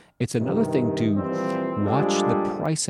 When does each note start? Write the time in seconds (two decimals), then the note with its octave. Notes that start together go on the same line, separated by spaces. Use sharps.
0.39 G2 C3 D#3
1.15 A#2 E3 F3 G3 C4
1.84 A#2 F3 G3 G#3 D4 A4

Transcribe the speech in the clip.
It's another thing to watch the price